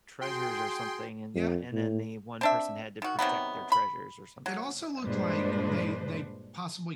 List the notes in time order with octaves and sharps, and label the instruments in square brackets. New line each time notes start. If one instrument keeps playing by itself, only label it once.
[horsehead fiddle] F#4 [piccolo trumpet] G#4 [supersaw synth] G5 C6
[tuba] F2
A2
[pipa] C4 D4 E5
D#3 F#4
C3 D#3 F#3 B3
B5
F#3
[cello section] G2 A#2 G#3 D4 B4 C5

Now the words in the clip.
treasures or something, and yeah, and then the one person had to protect their treasures or something. It also like looked like they they possibly